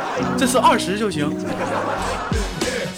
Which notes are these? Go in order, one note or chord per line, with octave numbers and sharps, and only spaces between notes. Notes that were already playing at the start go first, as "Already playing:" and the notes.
E2 C#3 F#3 B4
D#4
G#2 F#3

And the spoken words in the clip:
这次二十就行。